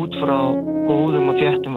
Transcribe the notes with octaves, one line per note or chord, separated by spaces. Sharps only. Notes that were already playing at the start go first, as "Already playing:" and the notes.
Already playing: F2 C#3 F3
C#4
D#4
F#4